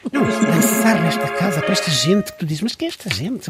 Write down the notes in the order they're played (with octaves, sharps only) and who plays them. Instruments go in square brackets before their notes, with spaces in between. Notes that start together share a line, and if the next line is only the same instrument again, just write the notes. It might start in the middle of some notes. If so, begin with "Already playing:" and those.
[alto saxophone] A3 [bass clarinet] F4 [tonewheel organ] G#4 C#5 F5
[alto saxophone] D#5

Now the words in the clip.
Não, dançar nesta casa com esta gente que tu dizes, mas quem é esta gente?